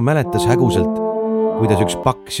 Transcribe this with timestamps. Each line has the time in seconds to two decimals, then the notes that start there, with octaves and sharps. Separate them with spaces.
0.24 F3
0.72 A3
1.13 A3
1.49 F2